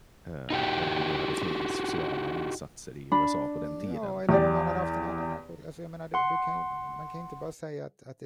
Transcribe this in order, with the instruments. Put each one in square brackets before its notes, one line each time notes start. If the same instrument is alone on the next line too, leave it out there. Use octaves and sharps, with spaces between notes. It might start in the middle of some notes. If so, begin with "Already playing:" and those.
[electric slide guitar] D#4 F#4 G4
[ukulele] D4 B5
[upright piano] E2 G4 D5
[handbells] F#5 C6